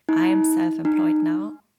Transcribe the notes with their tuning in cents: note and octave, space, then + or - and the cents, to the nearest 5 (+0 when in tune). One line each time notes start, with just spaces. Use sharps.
D#4 +35
D#4 -25